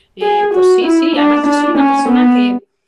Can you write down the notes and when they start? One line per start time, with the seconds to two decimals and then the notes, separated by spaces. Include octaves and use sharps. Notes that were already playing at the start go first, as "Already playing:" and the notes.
0.22 G#4
0.54 F#4
0.84 E4
1.16 D4
1.46 D4
1.78 C#4
2.08 B3